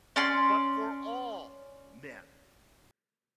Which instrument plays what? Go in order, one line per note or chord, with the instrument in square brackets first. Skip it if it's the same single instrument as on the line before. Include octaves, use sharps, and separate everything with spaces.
[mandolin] C#4 D5 C6